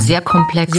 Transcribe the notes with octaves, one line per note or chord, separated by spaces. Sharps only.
D#6
A#5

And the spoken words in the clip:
sehr komplex.